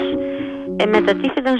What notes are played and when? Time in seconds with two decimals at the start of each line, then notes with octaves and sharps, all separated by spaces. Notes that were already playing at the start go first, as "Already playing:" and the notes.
Already playing: C#4 F#4
0.12 C#4
0.39 C#4
0.66 F#3
0.93 D4 F4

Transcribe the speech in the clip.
ε, μετατίθενταν